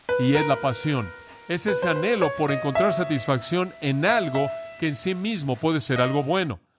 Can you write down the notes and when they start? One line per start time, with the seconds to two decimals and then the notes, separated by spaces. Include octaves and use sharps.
0.09 B4
0.35 A#4
1.68 B4
1.82 C5
1.96 B4
2.22 C#5
2.48 D#5
2.75 E5
4.08 E5
4.35 E5
5.96 D#5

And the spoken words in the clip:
y es la pasión. Es ese anhelo por encontrar satisfacción en algo que en sí mismo puede ser algo bueno.